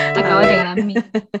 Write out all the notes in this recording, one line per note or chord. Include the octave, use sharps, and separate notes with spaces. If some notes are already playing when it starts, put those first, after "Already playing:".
Already playing: D3 E5
G3
E5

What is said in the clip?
Acaba de llegar a mí.